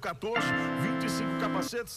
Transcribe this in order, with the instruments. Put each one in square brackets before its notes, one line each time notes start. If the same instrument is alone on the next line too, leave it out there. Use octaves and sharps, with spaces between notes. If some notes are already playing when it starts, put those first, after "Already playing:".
[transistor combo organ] E3 C4 [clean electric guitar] D4 A4 F5